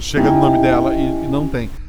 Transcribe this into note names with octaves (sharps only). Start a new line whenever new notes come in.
C#4 D#4 E4 G4